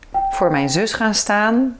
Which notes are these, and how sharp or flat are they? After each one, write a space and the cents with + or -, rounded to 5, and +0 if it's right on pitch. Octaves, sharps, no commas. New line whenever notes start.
G5 -5